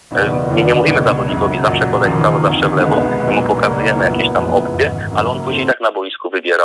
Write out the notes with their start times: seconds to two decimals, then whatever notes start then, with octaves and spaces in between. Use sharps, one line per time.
0.11 F#1 E2 B2 G3 B3
0.49 D#2 D3 G3 B3 D4
0.88 C#2 B2 G#3
1.27 F#2 C#3 F#3
1.64 B1 A#2 F#3
2.03 E1 D#2 C#3 F3 A#3
2.42 D2 C3 D#3
2.80 C2 B2 G#3 B3
3.18 B1 A#2 F#3 B3
3.57 C#2 B2 G3 A#3
3.95 A#1 A#2 F#3 B3 E4
4.35 F#2 C#3 F3 G#3 B3
4.73 A1 G#2 D#3
5.11 F#2 C#3 F#3 A#3
5.50 E3 A3 C4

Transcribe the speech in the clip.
E, nie, nie mówimy zawodnikowi zawsze podaj w prawo, zawsze w lewo. My mu pokazujemy jakieś tam opcje, ale on później tak na boisku wybiera.